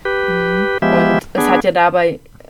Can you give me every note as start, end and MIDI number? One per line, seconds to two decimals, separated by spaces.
0.05 0.78 67
0.05 0.78 71
0.82 1.19 53
0.82 1.19 56
0.82 1.19 59
0.82 1.19 67
0.82 1.19 76
1.38 1.60 59
1.38 1.60 62
1.38 1.60 68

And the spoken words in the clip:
Mhm. Und es hat ja dabei,